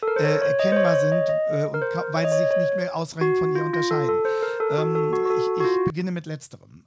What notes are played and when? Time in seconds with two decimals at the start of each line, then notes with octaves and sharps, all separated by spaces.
0.03 A4
0.08 A#4
0.16 C5
0.24 C#5
0.42 C#5
0.59 D#5
0.72 C5
0.76 C#5
0.94 C#5
1.12 D#5
1.29 D#5
1.74 A#4
1.82 C5
2.16 C#5
2.25 D#5
2.32 C#5
2.51 C#5
3.21 F#4
3.55 F4
3.73 F4
3.91 A4
4.09 A4
4.25 C5
4.43 A#4
4.60 A4
4.78 F#4
4.95 A4
5.13 F#4
5.26 F#4
5.30 A4
5.60 F#4
5.64 F4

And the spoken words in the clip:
äh, erkennbar sind äh, und weil sie sich nicht mehr ausreichend von ihr unterscheiden. Ähm, ich, ich beginne mit letzterem.